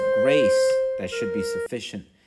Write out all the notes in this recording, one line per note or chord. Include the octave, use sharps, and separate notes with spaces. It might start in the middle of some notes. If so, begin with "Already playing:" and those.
Already playing: C5
A#4